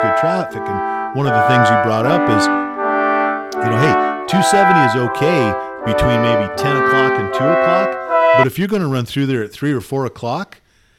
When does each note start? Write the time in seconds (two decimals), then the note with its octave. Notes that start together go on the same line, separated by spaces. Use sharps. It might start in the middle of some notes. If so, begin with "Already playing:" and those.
Already playing: E4 A4 E5 G5
0.48 A3 E4 G4
1.25 E4 A4 D5 F#5
2.00 G3 B3 D4
2.76 A3 D4 G4
3.52 A3 D4 F#4
4.28 E4 B4 E5 G5
5.04 E4 G4 C5
5.80 B3 D4 F#4 A4 D5
6.56 A3 C4 G4
7.31 C4 F#4 C5 E5
8.08 E4 B4 E5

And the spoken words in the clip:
good traffic. And one of the things he brought up is, you know, hey, 270 is okay between maybe 10 o'clock and 2 o'clock. But if you're going to run through there at 3 or 4 o'clock,